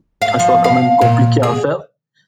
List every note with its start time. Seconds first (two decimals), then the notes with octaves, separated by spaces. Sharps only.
0.22 F5
0.39 F3
0.64 F5
1.01 A#2
1.43 G#4